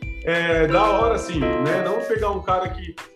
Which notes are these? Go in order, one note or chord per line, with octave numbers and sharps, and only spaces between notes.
D7
E4 C5 E6 D7
D#4 F4 A4 D#5
C#5 D#5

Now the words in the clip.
é, da hora, assim, né? Não pegar um cara que.